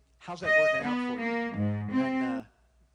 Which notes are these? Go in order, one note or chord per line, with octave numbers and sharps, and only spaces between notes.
D#5
B3
A#3
G#2
C4